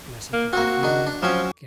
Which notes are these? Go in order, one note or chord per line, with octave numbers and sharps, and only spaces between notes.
A#3
A#3 C4 F#4
D#3 D4
D4
F3 F#3 C4 C#4